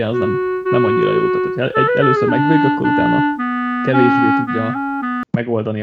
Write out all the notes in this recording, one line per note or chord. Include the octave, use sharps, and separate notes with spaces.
F#4
F#4
A4
B4
A4
G#4
D4
D4
B3
C#4
B3
C#4
B3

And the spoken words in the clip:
az nem, nem annyira jó. Tehát, hogyha egy, először megvég, akkor utána kevésbé tudja megoldani